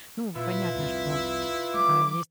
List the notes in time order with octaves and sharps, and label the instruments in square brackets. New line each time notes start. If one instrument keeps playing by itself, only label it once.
[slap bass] A#2 [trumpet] E4 [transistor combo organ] F4 B4 E5
[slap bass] C2 F2
[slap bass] F#3 G#3 [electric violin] D6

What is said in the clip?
Ну, понятно, что а, есть